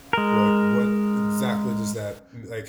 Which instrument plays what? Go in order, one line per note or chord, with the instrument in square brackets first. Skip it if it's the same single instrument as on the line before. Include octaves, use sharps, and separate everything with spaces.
[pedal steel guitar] G#3 A#4